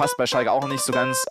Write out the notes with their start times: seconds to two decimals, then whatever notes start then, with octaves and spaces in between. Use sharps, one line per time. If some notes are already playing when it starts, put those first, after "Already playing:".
0.02 B4
0.32 C5 E5
0.62 D5
0.70 C5
0.78 D5
0.92 C5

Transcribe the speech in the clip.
passt bei Schalke auch nicht so ganz.